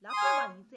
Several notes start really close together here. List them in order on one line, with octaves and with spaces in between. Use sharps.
D#6 C6 G#5 F6 C#5